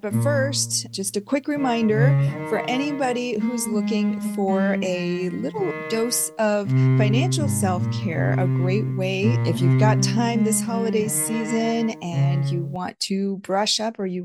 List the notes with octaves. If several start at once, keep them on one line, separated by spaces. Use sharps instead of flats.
A#2
D#3
C#3
D#3
A#3
G#3
G3
F3
D#3
C3
G#2
A#2
C3
A#2
C3
G3
G#3
G3
D#3
C#3